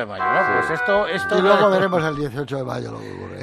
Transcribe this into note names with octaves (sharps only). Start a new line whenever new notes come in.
E4 F#4 G4 C5
B4 F#5
G4
D4 G#4 F5
D6